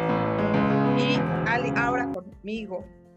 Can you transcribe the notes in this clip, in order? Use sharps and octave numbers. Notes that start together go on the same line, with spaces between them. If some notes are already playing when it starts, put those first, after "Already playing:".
Already playing: A1
A2
A1
G#3
C#2
C#3
B3
G#3
E1
D2
E1
C#3
F#2
C#3